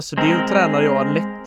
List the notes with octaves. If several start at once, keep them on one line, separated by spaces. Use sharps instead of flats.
G#3 C4 A#4